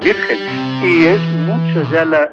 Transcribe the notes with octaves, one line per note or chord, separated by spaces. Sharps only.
G3
C3
E3
A#2